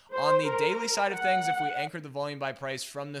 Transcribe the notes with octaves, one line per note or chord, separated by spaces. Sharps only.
C5
A#4
F#5